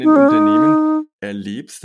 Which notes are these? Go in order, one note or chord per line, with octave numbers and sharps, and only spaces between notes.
D#4
C#4
D#4